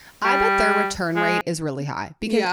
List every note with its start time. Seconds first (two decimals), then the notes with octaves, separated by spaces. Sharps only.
0.25 G3
1.16 G#3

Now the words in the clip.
I bet their return rate is really high because Yeah.